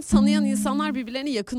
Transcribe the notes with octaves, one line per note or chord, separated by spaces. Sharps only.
G#3 C#4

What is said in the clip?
tanıyan insanlar birbirlerine yakın